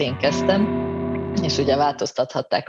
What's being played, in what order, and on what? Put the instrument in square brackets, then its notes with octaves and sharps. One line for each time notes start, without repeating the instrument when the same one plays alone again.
[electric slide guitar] F#2
[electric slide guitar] F2 C#3 F3 [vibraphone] B3 G4 E5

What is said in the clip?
én kezdtem, és ugye változtathatták